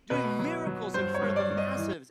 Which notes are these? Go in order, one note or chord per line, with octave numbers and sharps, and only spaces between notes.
B2 B4
F#3
F#3
G2 C5
C#5
G2
D5
G2
D#5
E3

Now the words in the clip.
doing miracles in front of the masses.